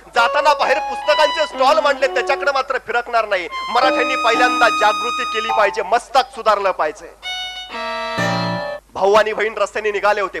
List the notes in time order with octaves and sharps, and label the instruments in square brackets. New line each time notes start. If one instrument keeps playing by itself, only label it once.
[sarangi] C#5
G#5
B5
C4
F#4
[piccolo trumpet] C6
[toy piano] D#4 D5 F5 [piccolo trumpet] D#6
[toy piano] C#4 D#4 F5
G5 A5 C6
[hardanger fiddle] F#5
A#3 E5
[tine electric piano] A#1 [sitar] C#3 C4 D5